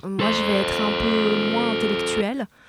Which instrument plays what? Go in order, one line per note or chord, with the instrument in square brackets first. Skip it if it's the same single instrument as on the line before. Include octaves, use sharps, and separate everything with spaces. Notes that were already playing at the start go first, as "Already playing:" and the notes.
[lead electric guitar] A4 C5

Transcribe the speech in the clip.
Moi, je vais être un peu moins intellectuelle.